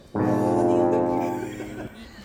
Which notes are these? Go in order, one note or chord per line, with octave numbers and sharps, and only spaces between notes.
F2 G#2 B2